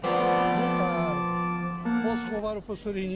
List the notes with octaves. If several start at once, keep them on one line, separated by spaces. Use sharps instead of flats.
D2 F3 B3 C4 D5 A5 D6
A#3 F#5 A5